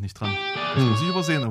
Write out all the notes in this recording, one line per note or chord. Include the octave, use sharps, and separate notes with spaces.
G4
G#4 D5
C#5